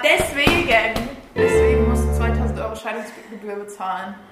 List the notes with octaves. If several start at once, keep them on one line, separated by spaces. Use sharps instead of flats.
F4 A4 B4
D2 C5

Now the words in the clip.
Deswegen, deswegen musst du 2000 Euro Scheidungsgebühr bezahlen.